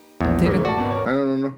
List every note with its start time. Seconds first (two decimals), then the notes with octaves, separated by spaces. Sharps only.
0.21 A#1 E2
0.47 A#2 C#3 C#4
0.65 F#4 D5 A5
0.77 G#1 E2
0.91 A#4 C#5